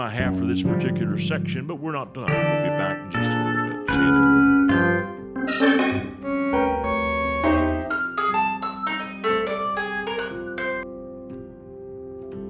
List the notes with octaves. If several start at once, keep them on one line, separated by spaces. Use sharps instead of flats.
F#2
G#2 D3 F3 G3
D3 E3 D4 G4 A4
A#2 D4 G#4 A4
F1 C#2 C#4 B4 F#5
G2 F3 F4 G5
C4
D#5 E6 F6
C4 C#4 A4 D5 G6
C4 F#4 D#5 G#5
G2
C#4
D2 A#4 B4 G5
D2 C#5
E2 D#4 G4 C5 E5
F6
G#4
A5
E6
D#4
D#5
A3
D5
G#4
A#4
F#6
C5